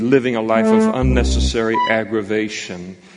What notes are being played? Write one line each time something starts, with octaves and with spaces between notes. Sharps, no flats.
A3
C2
B5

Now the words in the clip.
living a life of unnecessary aggravation.